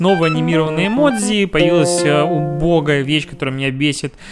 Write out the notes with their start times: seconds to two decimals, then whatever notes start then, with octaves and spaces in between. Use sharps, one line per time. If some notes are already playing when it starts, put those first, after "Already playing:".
0.08 G5
0.23 E6
0.34 B3
0.52 D#4
0.67 D#3
0.84 A5
0.97 E3
1.11 G5
1.22 B3
1.59 F3
1.98 F4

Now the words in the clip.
Новые анимированные эмодзи. Появилась э, убогая вещь, которая меня бесит.